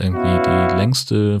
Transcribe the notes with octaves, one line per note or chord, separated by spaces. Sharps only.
B2 B3 C#4 E4 F#4 F5